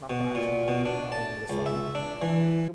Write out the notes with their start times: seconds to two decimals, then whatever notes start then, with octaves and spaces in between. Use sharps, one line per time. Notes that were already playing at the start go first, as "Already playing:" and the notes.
0.10 B2
0.35 A#2
0.68 B2
0.85 D4
1.12 A5
1.50 C#2
1.66 E5
1.95 D4
2.22 E3